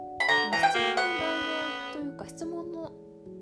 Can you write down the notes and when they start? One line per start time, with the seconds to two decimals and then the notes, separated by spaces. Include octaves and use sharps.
0.20 B5
0.29 D3 A#5
0.52 E3 A#5
0.63 G5
0.74 A#3
0.97 B3 F#5